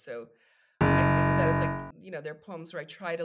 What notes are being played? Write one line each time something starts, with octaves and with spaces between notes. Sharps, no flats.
F#1